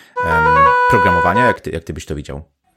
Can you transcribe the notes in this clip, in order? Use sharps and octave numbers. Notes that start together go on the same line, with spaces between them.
B4
A#4
B4
C#5
B4
B4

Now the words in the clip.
um, programowania? Jak ty, jak ty byś to widział?